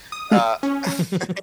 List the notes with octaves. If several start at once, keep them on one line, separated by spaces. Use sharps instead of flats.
D#6
C#4